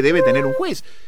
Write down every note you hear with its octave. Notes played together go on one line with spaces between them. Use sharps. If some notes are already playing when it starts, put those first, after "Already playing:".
C5